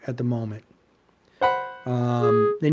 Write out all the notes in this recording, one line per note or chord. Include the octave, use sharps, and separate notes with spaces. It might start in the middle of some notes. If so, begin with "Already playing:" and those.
C5 F#5 B5
G#4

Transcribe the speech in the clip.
at the moment. Um, then